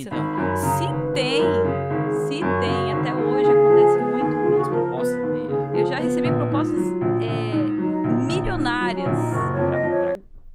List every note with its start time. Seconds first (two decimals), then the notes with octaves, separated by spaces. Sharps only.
0.11 G#1 B5
0.37 F#2 B5
0.62 C#3 A#5
0.88 G#1 B4
1.14 G#1
1.27 A#4
1.39 F#2
1.64 C#3 G#4
1.90 G#1
1.98 A#4
2.03 G#4
2.15 G#1
2.41 F#2 F#4
2.67 C#3
2.92 G#1
3.18 D#2 G#4
3.44 C#3
3.69 F3
3.94 B3
4.20 D#2
4.42 C#3 F4
4.52 F#4
4.62 G#4
4.71 F3 A#4
4.97 B3 B4
5.22 D#2 B4
5.48 C#3 G#4
5.74 F3
5.86 F4
5.99 B3
6.25 A#1
6.51 G#2
6.76 F#3
7.01 A#1
7.27 A#1
7.52 G#2
7.78 F#3 D#4
8.04 A#1
8.16 D#4
8.29 A#1
8.55 G#2
8.74 D#4
8.81 F#3
8.93 C#4
9.05 A#1
9.12 D#4
9.32 F#1 F#4
9.50 C#5
9.57 F2
9.70 D#5
9.83 F3
9.89 C#5